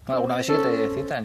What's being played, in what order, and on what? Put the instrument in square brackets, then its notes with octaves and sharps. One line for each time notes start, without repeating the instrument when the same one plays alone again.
[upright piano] C4
[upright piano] C#4 [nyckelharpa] A4